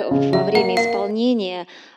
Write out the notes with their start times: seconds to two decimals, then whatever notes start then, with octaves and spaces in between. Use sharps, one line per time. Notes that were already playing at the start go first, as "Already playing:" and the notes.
Already playing: D#5
0.11 C#3
0.33 F#3 E5
0.55 A#3 F#5
0.77 A#3 F5